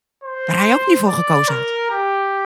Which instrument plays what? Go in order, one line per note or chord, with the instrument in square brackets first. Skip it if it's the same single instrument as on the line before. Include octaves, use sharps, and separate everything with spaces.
[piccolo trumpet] C5
D5
A#4
G4